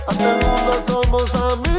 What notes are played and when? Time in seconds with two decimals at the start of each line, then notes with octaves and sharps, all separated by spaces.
0.19 G#3 D#4 E4 G#4 F5